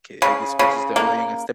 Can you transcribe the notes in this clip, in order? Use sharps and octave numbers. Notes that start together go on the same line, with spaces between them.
C#3
C#3
A#3